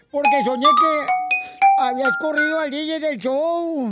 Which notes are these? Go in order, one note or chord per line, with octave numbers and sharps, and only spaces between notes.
G#5
D6
D#6
F#5
D#7
G5
F6
F#6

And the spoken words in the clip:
Porque soñé que habías corrido al DJ del show.